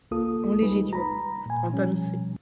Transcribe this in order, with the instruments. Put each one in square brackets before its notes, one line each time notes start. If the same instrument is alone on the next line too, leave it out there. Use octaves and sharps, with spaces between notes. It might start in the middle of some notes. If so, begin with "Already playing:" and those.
[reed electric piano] C#2 A#3 F4 A4 D#6
G3 G#3 D#4 G#4 B4
A#5 B5
A#2 G#5
B2 F3 G3 C#4